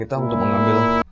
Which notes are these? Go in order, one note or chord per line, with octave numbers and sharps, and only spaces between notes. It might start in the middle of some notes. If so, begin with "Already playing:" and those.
A#2 E4